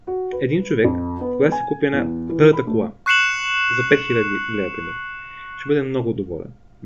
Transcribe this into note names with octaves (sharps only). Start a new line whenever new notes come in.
F#4
B4
F2
B3
G#5
E2
E3
B5
A3
C#6 F#6 C7 C#7 E7 F#7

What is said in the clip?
един човек, когато си купи една първата кола за 5000 лева, примерно, ще бъде много доволен.